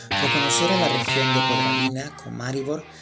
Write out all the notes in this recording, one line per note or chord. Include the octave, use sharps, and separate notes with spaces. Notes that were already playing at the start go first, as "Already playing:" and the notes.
G2
A#2
C3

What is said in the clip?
reconociera la región de Podravina con Maribor,